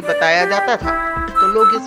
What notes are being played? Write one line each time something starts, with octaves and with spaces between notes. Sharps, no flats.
D5
G4
E4
E6
E6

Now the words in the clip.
बताया जाता था तो लोग इस